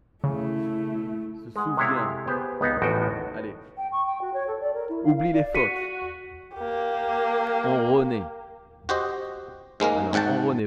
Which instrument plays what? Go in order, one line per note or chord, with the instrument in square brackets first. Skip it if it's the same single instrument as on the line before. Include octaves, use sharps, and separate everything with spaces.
[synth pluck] C#3 [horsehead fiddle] A3 E4
[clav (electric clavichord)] G#3 F#5
C3 G#3 E4 A4 C#5 F5
B3 G4 G#4 B4 C5
C#2 B3 D#4 F#5 A#5
A1 E2 A2 F#4 G5
D#4
[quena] G5
C#6
G5
F#4
C#5
A4
D5
A#4
E4
F5
F5
D5
[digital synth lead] F#4 [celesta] B6 C#7 D#7
[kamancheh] A#3 G4
[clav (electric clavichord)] F#4 G4 C5 D#5
G#2 G#3 A#3 A#4
G#1 G#2 F#5 G5 A5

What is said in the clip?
Il se souvient de nous. se souvient. Allez. Oublie les fautes. On renaît. Alors, on renaît.